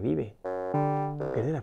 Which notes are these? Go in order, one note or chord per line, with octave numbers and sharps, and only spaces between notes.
F#2
D3 G3
C2